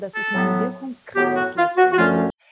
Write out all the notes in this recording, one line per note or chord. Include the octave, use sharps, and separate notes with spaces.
A4
A2 F#3 B3
A2 F#3 B3 G4
F#4
F4
F#4
F#4
F#2 D3 F3 A3 C#4 F4